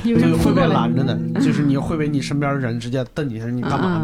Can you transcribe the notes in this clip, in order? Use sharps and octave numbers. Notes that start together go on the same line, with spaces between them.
A#2 E3